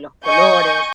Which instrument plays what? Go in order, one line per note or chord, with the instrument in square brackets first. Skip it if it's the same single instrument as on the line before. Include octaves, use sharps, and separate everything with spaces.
[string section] D#5 G#5 C#6 G6